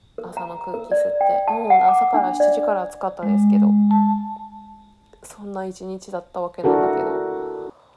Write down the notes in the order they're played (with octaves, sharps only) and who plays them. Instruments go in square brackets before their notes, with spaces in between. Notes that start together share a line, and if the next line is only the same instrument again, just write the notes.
[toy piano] A#4
A#5
A#4
D5
G5
A5
F#5
D6
D4
D5
[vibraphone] G#3
A5
[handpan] D4 E4 F#4 A4 A#4